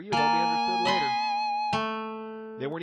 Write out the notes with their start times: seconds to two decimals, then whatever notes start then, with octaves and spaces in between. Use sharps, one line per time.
0.13 A#3 G#5 A5
0.85 D#5 B5 C6
1.73 A3